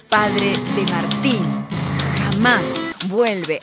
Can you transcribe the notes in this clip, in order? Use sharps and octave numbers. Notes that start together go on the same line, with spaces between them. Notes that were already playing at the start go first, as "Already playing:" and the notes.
B2 D#3 G3 B3 G#4 G#5
D3 G#3 C#4
F2 C#3 E3 G3
A3 C4 F#4 A4 C5
E4